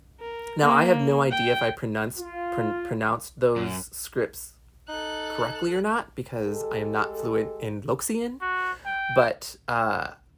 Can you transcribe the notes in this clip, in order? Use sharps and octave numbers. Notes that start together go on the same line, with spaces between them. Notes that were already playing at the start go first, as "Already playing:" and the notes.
A#4
A#3
G5
F4
F#2
D#4 A4 F#6
G#3 G4 A4
F#4
G5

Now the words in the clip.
Now, I have no idea if I pronounced pr- pronounced those scripts correctly or not because I am not fluent in Loxian, but uh,